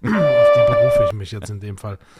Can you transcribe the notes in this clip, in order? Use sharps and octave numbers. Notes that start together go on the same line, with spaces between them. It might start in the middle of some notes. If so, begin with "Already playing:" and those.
D5